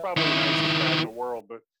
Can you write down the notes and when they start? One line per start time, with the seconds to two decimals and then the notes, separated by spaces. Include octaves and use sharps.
0.17 D#3 E4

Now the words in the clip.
probably the nicest guy in the world, but